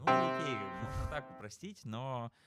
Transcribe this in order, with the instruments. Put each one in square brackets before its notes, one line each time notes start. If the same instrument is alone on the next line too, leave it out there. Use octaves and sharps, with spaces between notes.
[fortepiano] C3 C4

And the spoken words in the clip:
Ну окей, можно так упростить, но